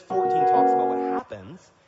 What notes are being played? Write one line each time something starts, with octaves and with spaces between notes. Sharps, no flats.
F#4 A#4
F#4 A#4
G#4 B4
A#3 C#4